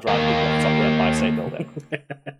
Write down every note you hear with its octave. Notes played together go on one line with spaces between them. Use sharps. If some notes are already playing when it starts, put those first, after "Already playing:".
D#2 A#3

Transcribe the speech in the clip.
drive people off the top of the Empire State Building.